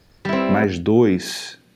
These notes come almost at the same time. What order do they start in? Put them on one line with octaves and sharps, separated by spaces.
G3 E4 C4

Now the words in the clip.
mas dois